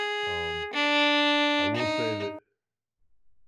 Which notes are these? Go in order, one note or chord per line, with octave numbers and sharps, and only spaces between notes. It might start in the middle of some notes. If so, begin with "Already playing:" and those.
Already playing: G#4
D4
D#4